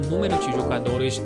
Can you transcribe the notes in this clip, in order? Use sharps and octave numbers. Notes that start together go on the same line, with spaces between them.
D#2
G4
D2